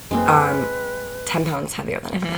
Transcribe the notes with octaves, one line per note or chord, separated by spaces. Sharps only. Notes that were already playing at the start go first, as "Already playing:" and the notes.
F#2 G#3 A#3 C4 B4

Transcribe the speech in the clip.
um, ten pounds heavier than I mm-hmm.